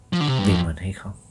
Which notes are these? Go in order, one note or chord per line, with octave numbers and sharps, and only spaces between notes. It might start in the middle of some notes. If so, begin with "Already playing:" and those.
F3
D3
C3
G2
F2